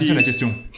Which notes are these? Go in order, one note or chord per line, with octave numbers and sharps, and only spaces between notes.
E7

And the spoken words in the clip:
c'est ça la question.